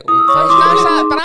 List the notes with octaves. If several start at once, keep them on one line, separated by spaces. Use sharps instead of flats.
E4 D#6
E6
C#5 C#6 D#6
E4 C6 D6
G#4
D#4